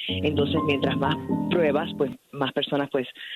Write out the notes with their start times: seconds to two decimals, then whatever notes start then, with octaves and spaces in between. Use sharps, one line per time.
0.09 F#2
0.33 D3 G3 A#3 C#4
0.57 G2 C6
0.81 E3 A3 C#4
1.05 C3 A#5
1.28 E3 G#3 B3 D4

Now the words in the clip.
Entonces, mientras más pruebas, pues más personas pues